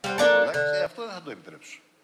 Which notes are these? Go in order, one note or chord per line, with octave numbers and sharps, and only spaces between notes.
G3 C5 F#5
A#3 D4 A4
D3